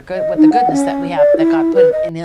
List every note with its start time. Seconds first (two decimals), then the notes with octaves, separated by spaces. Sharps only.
0.15 D#5
0.37 D#4
0.53 F#5
0.71 C#4
1.17 D5
1.37 E4
1.75 B4
1.92 D#5